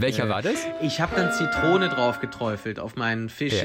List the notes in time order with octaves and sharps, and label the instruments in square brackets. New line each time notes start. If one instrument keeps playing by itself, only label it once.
[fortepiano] E4
[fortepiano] A#3 G#4 D#5 [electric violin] F5
[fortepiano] C#4 D4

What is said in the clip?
Welcher äh, war das? Ich habe dann Zitrone drauf geträufelt auf meinen Fisch ja.